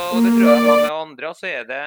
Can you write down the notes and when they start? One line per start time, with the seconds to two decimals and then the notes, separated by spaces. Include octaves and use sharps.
0.12 A#3
0.44 D5